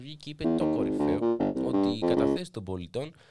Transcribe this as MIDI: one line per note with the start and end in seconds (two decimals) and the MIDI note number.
0.44 0.59 40
0.60 0.77 39
0.78 0.96 32
0.99 1.16 38
1.22 1.33 46
1.39 1.49 31
1.55 1.71 36
1.73 1.90 43
2.02 2.16 41
2.16 2.34 37